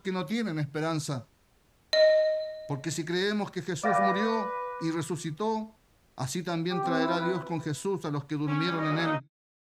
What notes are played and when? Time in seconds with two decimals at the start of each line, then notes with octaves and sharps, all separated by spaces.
1.93 D#5
3.83 B4 D5 F5 G5 D6 A#6
6.70 G4
6.84 C4
7.00 E4
7.16 B4
8.47 C#4
8.67 G3
8.79 D#5
8.90 A#2 F#3 D4 G4 A#4
9.04 D#4